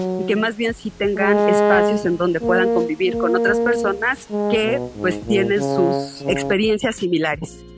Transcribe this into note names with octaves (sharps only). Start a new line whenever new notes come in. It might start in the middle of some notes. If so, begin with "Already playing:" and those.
Already playing: F#3
G#3
A#3
A#3
G#3
B2
G#2
A#2
C#3
C#3